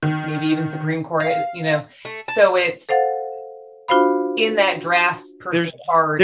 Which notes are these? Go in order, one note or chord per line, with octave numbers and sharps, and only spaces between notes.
D#3
F5
A3
A5
A4 C5 F5 F#5 A6
D4 F4 F#4 C5 F5 B5